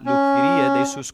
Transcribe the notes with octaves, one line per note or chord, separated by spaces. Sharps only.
C#4